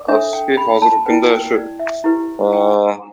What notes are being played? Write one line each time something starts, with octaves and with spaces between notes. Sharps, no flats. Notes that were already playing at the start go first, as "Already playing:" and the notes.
D4 A4 E5
G5
B5
A5
E4 B4 G5
G5
D5
E5
E4 G4 B4
G5